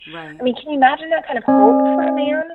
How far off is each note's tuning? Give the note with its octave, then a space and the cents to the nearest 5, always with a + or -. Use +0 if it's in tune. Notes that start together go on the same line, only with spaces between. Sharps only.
C4 +30 D5 +35 G#5 +0